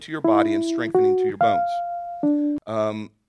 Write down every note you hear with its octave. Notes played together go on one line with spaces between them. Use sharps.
E4
F#4
F5
D4